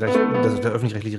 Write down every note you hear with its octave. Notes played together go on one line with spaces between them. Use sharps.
B3
A3
B3